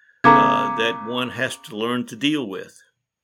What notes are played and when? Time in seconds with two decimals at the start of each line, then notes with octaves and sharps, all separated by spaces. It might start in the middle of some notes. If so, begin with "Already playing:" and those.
0.24 C#3 B3 A4 A#5 D6 G#6